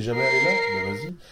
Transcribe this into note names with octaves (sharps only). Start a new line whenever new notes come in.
A#4 C7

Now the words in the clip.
jamais allé là, ben vas-y.